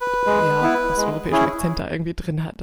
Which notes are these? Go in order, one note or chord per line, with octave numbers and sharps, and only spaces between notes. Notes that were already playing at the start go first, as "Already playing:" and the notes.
Already playing: B4
G#3
B3 E4
G#3
C#4 E4 G#4